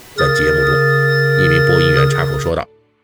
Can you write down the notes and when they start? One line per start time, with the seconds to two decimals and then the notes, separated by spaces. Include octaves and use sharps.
0.18 C#3 A#4 D#6 A6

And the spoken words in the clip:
在节目中，一名播音员插口说道